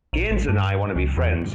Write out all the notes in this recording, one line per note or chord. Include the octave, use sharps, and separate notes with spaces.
A#1
A1
G2
C#2
E2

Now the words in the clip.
Gainzz and I want to be friends.